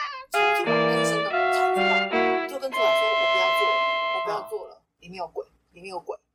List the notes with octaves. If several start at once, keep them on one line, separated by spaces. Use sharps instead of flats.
G#4 F5
E3 A#3 D5
F#4 E5 F5
G3 F5
A#3 E4 F#4
E5 C6